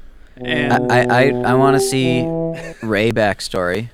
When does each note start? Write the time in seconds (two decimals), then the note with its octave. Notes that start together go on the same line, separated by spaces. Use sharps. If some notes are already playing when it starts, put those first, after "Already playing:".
0.39 B2
1.46 G4
2.01 E3